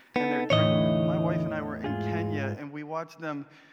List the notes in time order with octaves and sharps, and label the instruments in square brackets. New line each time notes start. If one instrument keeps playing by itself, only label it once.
[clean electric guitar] B3 [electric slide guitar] D#4 A4
[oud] E2 A2 [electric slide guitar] D3 E3 D#4 [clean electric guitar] C#5 D#5
[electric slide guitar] G#2 F4 G#4